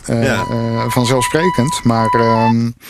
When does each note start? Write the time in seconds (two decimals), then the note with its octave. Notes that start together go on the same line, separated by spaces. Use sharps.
0.36 B5
1.16 B5
1.42 B5
1.96 B5
2.35 A5